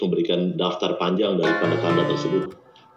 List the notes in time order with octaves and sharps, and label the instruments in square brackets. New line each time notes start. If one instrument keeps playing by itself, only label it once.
[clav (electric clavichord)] G#3 C5 F5 [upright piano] C#6 F#6 A6
[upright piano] A#2
[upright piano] D3 E6 [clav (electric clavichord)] F3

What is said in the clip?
memberikan daftar panjang dari tanda-tanda tersebut.